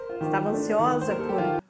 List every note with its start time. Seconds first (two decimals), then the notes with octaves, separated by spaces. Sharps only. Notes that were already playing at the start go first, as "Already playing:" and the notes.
Already playing: A#4 C5
0.09 F4
0.21 D#3 G4
0.50 A3 D4
0.79 D#3
1.01 C5
1.09 G3 A#3 A#4
1.20 A4
1.29 G4
1.38 D#3 F4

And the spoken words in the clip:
estava ansiosa por